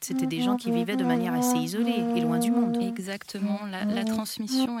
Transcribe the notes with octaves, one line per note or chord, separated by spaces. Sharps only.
C4
B3
A#3
C4
B3
A#3
B3
A#3
G#3
G#3
A#3
A3
C4